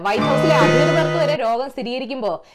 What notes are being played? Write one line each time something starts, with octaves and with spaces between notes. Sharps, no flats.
D2 D#3 B4 D#5 D6
F3 D#4